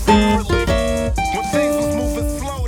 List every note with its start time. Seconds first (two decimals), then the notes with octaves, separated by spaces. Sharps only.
0.07 G#3 A#3 G#4 C5 A5
0.49 F4 A#4
0.67 A#3 C#5 E5
1.18 G5
1.53 D4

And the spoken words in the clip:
secretly. When things was moving slow,